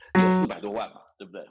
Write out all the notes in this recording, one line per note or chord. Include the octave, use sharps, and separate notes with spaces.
F#3